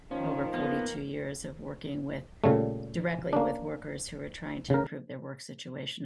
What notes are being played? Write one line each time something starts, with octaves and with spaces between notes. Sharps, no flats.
D#3 F3 C#4
A#3 B3
A#2 C#3 G3 A3
A#3 C#4 D4
C#3 A#4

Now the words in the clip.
over 42 years of working with directly with workers who are trying to improve their work situation.